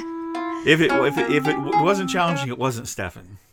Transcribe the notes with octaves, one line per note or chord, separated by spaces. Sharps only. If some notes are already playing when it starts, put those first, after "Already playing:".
Already playing: E4
F4
C#4 E4 C#5
C#4
A#3 A#4
C4
C#4 G4
E4
G#4
C#4
C4
F3
C#4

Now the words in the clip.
Yeah. if it if it, if it wasn't challenging, it wasn't Stefan.